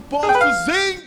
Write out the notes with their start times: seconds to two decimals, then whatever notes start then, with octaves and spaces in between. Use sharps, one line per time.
0.23 G#4
0.29 G5
0.35 B4
0.41 F5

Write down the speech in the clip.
postos em